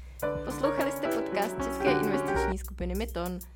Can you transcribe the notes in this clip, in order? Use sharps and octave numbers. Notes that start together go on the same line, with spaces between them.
D3 B4 D5
D3
A#4 C#5
C#4
E4 G4 B4
F#3
C#4
G4
D3 F#4
C#4
G4
A#4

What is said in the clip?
Poslouchali jste podcast České investiční skupiny Myton